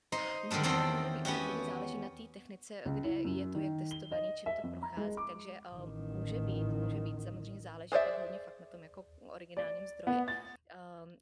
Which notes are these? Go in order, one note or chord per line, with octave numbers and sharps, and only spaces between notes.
D#4 C5 D#5
D3 D#3 F#3 G3 D4
E2 D#3 C4 D4 A4 G5
B3 C#4 F#4 G4
C#2
E4
F#2
D#3
G7
D#5
E5
F2
A#5
G#3
D6
A1 D#3
G#4 C5 D5 E5
D5
B3
A6